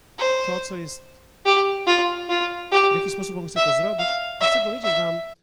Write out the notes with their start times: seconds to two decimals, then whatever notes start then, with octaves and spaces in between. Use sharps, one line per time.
0.19 C5
1.45 G4
1.87 F4
2.29 F4
2.72 G4
3.57 E5
3.99 F5
4.41 E5
4.84 E5